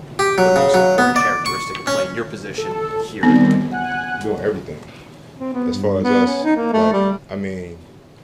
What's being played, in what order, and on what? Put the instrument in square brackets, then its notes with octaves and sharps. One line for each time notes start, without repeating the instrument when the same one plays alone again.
[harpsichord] G4
F#3
C#3
F#3
B3
D5
C#6
C#4
[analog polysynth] A4
[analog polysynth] D#3 G3 C4 [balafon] B3
[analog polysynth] F#5 G#5 F#6
[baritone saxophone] C4
B3
G2
B3
C#4
D#4
A#3
A3
G3